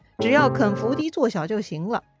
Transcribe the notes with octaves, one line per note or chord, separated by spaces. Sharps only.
A2 A3
C3 C4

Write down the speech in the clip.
只要肯伏低做小就行了。